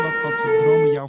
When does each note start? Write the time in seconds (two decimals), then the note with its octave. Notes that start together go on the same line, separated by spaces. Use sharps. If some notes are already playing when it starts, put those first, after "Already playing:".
Already playing: A#4
0.47 A4